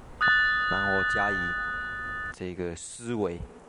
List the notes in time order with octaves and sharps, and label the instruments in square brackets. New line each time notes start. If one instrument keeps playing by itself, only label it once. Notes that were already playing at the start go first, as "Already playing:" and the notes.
[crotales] D#6 F#6 A6